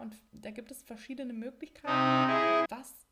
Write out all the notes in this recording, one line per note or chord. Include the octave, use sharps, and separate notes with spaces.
C3 D#4
E4 G#4